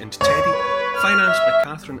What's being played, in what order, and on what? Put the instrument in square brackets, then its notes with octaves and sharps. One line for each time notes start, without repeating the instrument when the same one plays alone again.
[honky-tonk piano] C#5
[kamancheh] B4
F6
E5